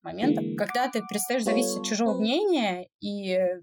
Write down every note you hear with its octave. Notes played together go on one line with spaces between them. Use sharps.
D3 E3 G#3 A#3
F#5 D6
G3 B3 F4 A4 C#5
C4 B4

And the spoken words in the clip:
моментов. Когда ты перестаешь зависеть от чужого мнения и